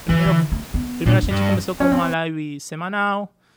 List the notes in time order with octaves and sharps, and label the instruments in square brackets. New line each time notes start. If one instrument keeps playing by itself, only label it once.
[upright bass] D#3 [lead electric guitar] E3
[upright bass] D3
A3
B3
[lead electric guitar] A#2 [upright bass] D4
[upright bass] C4
[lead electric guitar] G2
[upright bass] C#4
C4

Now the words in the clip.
Primeiro, primeiro a gente começou com uma live semanal,